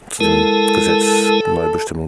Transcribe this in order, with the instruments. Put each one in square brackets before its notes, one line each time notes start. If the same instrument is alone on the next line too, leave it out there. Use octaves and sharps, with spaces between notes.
[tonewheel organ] G#3 E4 A#4 [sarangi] A4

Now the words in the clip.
zu dem Gesetz Neubestimmung